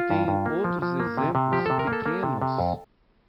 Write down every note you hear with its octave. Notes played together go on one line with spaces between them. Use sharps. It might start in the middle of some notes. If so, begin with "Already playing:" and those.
Already playing: F4
G2
G2
A#3
F3
F3
A#3
C3
C3
F3 G4
C3 A4
A#4
A#3
A4
A#3
C3
C3
F2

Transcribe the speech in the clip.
tem outros exemplos pequenos